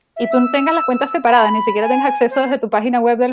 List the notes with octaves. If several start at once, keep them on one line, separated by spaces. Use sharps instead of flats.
E5
E6
B5
G#5
C5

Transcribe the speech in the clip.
y tú tengas las cuentas separadas, ni siquiera tengas acceso desde tu página web del